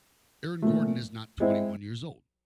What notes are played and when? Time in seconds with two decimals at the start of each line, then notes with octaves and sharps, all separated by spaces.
0.62 A#2 F3 A3
1.40 G#3 C4 E4